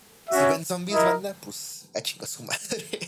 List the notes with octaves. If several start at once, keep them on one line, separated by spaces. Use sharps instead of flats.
C#4 F#4 C#5 E5
E4 A#4 D#5